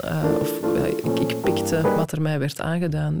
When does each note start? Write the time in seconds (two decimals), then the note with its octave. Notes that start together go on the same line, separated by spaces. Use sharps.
0.22 E3 A3 D4 F4 A#4
0.62 E3 A3 D4 F4
1.03 A#2 F3 A3 C#4
1.44 G2 E3 G3 A#3
1.84 G3 A#3 D#4 G#4 B4